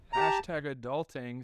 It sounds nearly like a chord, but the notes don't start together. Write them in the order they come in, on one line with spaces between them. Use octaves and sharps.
A#5 G4 A5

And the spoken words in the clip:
Hashtag adulting.